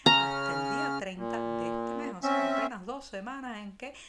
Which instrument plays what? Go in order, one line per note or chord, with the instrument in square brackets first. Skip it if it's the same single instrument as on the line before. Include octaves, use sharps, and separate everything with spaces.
[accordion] C#3 C#4 F6 [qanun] A#5
[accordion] A#2
C4 C#4 E5